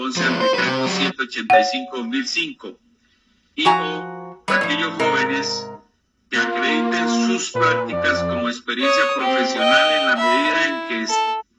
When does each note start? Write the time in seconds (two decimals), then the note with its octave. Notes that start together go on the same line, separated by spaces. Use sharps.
0.17 F3 B3
0.40 C5
0.54 F#3 B4
0.66 C3 C4
0.86 F#3 G4
1.50 C#5 F#5
3.65 F3 F#4 G#5 A#5
4.48 G3 B4 C#5
4.61 A2 F3
4.99 G#2 C3 A#4
6.36 A#3 F4
7.55 A#2 B4
7.93 F2 D5
8.81 C#5 D#6
9.20 C4 G4
9.57 D#5 G5
10.17 E5 B5
10.52 E4
11.09 A4